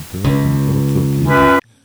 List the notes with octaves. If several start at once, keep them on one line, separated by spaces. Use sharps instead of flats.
C#2
F#2 A#2 B4